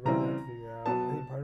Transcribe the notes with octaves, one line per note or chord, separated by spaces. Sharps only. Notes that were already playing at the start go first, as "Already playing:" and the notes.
C#3 E3 G3 C4 E4 A#5
B2 F#3 B3 A5